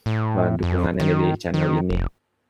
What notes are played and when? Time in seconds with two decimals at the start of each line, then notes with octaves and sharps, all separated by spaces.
0.06 A2
0.63 F2
1.00 D#3
1.54 D#3
1.90 F1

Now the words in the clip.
dukungannya di channel ini.